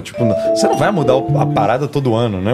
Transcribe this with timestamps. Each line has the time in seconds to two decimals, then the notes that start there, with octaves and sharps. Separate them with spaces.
0.14 D5
0.18 A3 E5
0.32 E5
0.45 E4 A4 E5
0.59 G5
0.73 A3 F5
1.00 E4 A4
1.28 D3